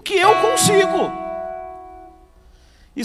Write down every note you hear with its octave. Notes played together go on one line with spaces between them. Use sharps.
E4 F#4